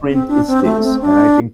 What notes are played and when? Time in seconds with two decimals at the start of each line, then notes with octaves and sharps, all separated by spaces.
0.11 C4
0.29 D4
0.47 C4
0.64 A3
0.84 C4
1.02 D4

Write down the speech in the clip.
print is this. And I think